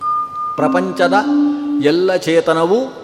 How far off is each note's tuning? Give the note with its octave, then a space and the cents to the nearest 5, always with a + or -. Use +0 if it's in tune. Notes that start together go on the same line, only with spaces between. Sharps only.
D#6 -45
C4 +30
D4 -15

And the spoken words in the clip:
ಪ್ರಪಂಚದ ಎಲ್ಲ ಚೇತನವೂ